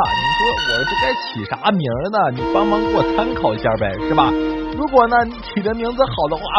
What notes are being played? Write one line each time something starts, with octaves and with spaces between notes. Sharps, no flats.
A#5
F#6
A#5
E4 A#4
D#4 A#4